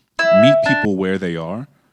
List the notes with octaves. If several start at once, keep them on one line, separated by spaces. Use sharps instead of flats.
E4
D4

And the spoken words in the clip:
meet people where they are